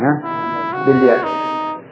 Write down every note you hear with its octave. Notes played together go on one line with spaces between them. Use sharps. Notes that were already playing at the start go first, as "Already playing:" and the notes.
E4
F#4
D#4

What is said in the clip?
بالياء